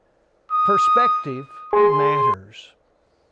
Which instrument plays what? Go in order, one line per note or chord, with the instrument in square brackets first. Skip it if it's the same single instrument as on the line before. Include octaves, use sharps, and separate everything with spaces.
[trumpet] D#6
[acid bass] G#4 [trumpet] C6